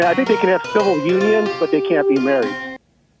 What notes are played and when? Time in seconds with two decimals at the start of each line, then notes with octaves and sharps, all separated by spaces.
0.02 F#3
0.26 A#4
0.64 B4
0.80 C5
1.09 G3
1.21 F4
1.46 G4
2.16 F4
2.42 C4